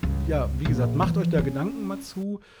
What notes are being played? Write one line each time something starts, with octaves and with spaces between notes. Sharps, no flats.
C#2 G2
A#1
E3 F3
C#4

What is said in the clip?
ja, wie gesagt, macht euch da Gedanken mal zu.